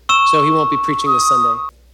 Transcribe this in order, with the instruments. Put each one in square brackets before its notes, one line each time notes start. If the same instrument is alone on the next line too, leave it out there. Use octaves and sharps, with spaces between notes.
[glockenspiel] C#6 E6 E7
[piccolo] D#6